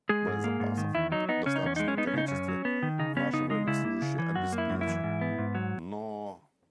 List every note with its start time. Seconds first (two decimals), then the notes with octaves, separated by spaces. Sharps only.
0.09 G#3 G#4
0.27 G#2
0.44 A#3
0.60 G#2
0.78 D#3
0.95 E2 E4
1.12 F#3 D#4
1.29 B3 D#4
1.46 C#3 C#4
1.56 D#4
1.63 E2 C#4
1.76 G#3 D#4
1.88 C#4
1.97 B3 D#4
2.07 C#4
2.14 C#3 D#4
2.28 F#2 C#4
2.48 F#3
2.65 B3
2.83 D#3
2.99 C#3 D#4
3.17 B3 C#4
3.33 C#3 D#4
3.50 G#3 D#4
3.67 C#3 E4
3.85 A#3
4.02 C#3
4.19 E3
4.35 F#2 F#4
4.53 A#3
4.58 E4
4.70 F#2
4.81 E4
4.87 E3
5.03 G#2
5.21 B3
5.38 G#2
5.55 F#3